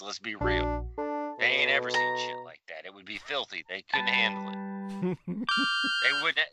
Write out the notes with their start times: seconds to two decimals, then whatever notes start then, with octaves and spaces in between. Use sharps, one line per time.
0.41 A#1 D4 F#4
0.98 D4 A4 A5
1.39 B2
1.94 A#5
3.94 G3 B4 A5
5.49 D6 F6 G6